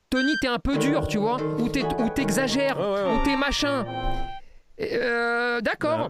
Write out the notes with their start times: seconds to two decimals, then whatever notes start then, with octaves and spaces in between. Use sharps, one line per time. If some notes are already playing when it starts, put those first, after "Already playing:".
0.16 G6
0.72 D3 D#3 F#3 B4 G5
1.38 D#3 A4 C5
1.80 E2 A3 F#4 G#4 B5
1.98 B4 C#5 D#5 G5
2.17 B2 D#3 C#4
2.48 C#5 D#5 A#5
3.05 C#4 A5 A#5 D6
3.57 A#2 D5
3.87 E2 B3 C4 G5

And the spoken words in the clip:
Tony, t'es un peu dur, tu vois, ou t'exagères, Ouais, ouais, ou ouais. t'es machin. Euh, D'accord.